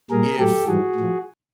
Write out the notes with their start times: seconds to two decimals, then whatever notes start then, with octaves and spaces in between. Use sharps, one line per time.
0.10 A#2 G3 G#4 A#4
0.39 A2 F#3 G4 A4
0.67 G#2 E3 G3 F#4 G#4
0.96 A2 F3